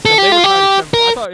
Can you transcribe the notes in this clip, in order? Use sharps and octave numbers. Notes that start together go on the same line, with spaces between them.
A4
G4
F4
G4
A#4